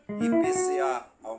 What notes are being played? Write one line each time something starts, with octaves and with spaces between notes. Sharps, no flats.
G#3
A#3
E4
F#4
F#4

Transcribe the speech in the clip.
IPCA ao